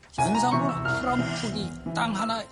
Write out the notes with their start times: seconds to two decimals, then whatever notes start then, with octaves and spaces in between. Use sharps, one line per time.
0.18 C2 G#5
0.35 A#5
0.51 C3 E3 C#6
0.69 E6
0.85 C2 F6
1.19 C3 E3
1.52 E2
1.86 E3
2.19 E6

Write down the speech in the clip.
연산군 풀한푸기 땅 하나